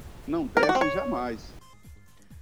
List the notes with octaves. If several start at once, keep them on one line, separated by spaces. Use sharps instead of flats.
A#4
D5
F#4
C4
C#5